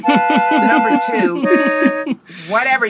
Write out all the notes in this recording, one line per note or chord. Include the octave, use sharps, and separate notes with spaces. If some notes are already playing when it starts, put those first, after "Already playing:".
B4 F5 A5
D#4 C#5